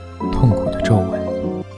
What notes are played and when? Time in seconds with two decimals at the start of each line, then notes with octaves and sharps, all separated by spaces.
0.20 F#2 F#3 A3 B5
0.35 A5
0.51 C5
0.66 D#5
0.82 F#2 F#3 A3 E5
0.93 F#5
0.97 E5
1.12 D#5
1.27 C5
1.43 D#3 F#3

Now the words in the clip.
痛苦的皱纹。